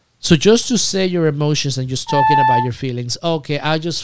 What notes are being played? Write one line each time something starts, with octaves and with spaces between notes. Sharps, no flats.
A5